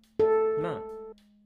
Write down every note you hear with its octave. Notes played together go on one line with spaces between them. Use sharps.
A4